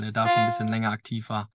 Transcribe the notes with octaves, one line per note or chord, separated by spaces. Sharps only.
F4